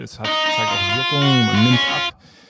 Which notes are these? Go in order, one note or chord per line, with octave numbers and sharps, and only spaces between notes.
D#4
D#4
F4
F4
F#4
F4
C#4
F4